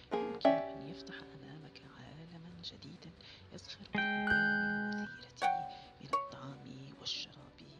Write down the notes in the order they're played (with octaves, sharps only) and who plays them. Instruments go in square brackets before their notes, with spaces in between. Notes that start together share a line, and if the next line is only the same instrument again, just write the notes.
[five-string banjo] F3 A#3 G#4
C#4 G4 D5 E5
[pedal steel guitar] G#3 G5
[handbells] F#6 G6
[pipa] C#5 F#5 G5
C#5